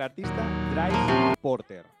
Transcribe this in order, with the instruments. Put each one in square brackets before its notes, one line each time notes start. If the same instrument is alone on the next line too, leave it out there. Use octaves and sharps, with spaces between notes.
[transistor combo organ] D#2 A#2 F#3
[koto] F3 A#3
[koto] C3 F3 [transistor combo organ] C#4 F4 C6